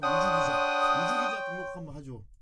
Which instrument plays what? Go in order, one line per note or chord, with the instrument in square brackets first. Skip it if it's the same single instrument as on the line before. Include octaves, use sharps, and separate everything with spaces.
[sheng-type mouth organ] D4 F#5 [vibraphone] C#5 C6 C#6 [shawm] G5 [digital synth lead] D#6